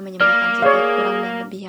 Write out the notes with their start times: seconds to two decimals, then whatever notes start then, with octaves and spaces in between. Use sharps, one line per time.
0.21 A#3 D5 F6
0.62 G#4 C#5 D5 F5